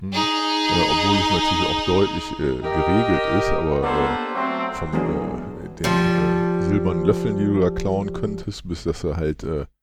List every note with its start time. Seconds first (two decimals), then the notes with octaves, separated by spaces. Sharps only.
0.13 D#4 G#4
2.63 G4 A#4 D#5
3.82 A#3 B3 D4 G4 A4 C5
4.34 F#3 A3 C4
4.93 E3 F#3 G#3 B3 D4 G#4
5.84 F3 G3